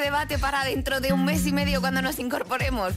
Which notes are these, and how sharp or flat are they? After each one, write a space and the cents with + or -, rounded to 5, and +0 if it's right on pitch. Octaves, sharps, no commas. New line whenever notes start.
F#3 -40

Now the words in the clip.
debate para dentro de un mes y medio cuando nos incorporemos?